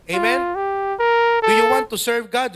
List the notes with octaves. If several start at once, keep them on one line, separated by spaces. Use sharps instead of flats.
F4
G4
A#4
A4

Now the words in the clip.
Amen? Do you want to serve God?